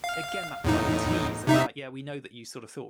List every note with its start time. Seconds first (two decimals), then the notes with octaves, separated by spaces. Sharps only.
0.04 F5
0.64 E2 A2 D#4
1.47 C3 D#4 E5